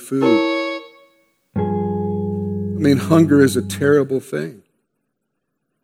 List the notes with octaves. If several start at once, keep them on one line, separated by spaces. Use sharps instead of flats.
E4 A#4 C#5 A5
G2 F3 G#4